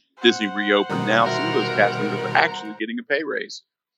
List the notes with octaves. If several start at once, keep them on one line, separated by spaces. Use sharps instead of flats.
C5 F#5
B2 D#3 G3 A#4 A#5 D#6
F#4 A#4 E5 C6